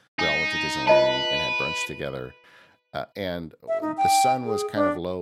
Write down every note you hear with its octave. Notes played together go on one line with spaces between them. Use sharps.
D#4 G#5 D#6
F4 B4 D#5 A5
E5
D#4
G5
G#4
D4